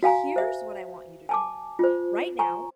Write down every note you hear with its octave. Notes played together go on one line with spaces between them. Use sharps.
F#4 F5 G#5 A#5
C5 E5
G#5 A5 D6
F4 C5
G#5 A#5 C#6